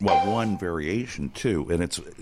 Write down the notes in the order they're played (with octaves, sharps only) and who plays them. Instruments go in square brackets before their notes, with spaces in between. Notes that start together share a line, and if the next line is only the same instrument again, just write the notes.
[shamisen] C5 G5